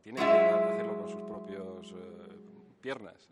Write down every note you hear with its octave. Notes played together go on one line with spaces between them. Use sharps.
F#3 G#3 E4 F4 E5